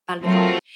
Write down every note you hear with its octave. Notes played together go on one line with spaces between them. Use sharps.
F#3 A3 C4 F4 A#4